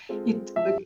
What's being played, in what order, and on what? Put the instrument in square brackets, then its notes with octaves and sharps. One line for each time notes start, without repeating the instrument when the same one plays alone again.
[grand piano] G#3 C4 F4 A4
[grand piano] F3 [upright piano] E5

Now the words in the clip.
itt,